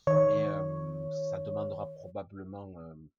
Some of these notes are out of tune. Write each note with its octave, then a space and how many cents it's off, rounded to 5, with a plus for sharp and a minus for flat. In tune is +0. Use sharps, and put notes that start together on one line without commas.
D#3 +0 C#5 +0